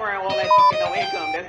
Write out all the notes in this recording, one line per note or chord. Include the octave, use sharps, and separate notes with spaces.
D#5
D#5
D5
D#5
G5
F5
G5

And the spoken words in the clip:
around all that and no income. That's